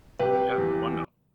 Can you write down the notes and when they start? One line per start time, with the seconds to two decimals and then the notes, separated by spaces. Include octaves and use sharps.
0.19 C3 G4 B4
0.58 E2